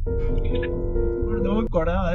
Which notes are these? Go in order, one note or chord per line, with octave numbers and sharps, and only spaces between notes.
F1 A#4
F1
F2 B4
F1
F2 A#4
F2
A#4
F1 B4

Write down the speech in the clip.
no me acordaba